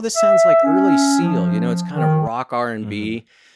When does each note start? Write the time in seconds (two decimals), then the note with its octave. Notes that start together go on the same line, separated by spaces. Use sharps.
0.16 E5
0.64 C#4
1.21 F3
1.92 D#3